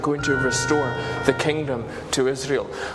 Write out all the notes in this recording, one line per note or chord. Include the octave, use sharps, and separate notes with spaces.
F#1 F2 B2 D3 A#4 F6 F#6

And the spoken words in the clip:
going to restore the kingdom to Israel?